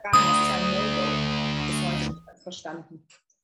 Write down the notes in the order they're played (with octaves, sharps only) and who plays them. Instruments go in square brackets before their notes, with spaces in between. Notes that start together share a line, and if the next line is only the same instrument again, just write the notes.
[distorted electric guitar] D2 [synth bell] D#6